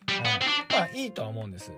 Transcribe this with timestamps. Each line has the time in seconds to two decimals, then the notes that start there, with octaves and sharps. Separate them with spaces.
0.09 G3
0.25 B3
0.42 C4
0.48 D4
0.71 C4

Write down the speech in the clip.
はい。まあいいとは思うんです。